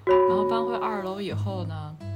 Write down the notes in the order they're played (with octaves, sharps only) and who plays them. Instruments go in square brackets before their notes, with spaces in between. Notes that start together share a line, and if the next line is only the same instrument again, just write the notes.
[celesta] F#4 C#5 B5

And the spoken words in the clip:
然后搬回二楼以后呢，